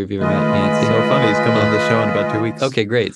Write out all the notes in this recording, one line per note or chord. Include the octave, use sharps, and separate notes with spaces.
D#3 G#3 A3 F4 B4 D#5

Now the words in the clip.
Have you ever met Yancey? So funny. He's coming yeah. on the show in about two weeks. Okay, great.